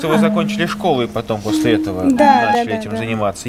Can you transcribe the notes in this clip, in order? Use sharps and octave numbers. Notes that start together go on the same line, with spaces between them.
G#3
D#4
A3 A#3 G#5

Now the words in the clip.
что вы закончили школу и потом после этого да, начали да, этим да, заниматься.